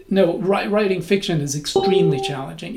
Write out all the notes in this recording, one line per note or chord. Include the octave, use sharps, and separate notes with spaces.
G4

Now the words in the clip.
no, wri- writing fiction is extremely challenging.